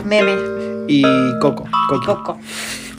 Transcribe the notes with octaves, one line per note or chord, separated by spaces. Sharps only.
G4 A#4 D5 F6
A3 A#4 D#5 E6 F6
B5 C#6 D#6 E6